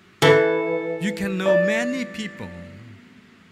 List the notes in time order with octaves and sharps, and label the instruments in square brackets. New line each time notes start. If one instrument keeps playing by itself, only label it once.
[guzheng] E3 [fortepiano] A4
[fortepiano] D5